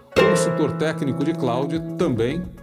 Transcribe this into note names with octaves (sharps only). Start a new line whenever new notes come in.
E3 A#4 C5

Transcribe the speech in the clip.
consultor técnico de cloud também